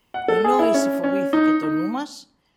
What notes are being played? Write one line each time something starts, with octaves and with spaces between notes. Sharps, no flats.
F#5
A4
G#4
E4
C#4
C#4
D#4
D#4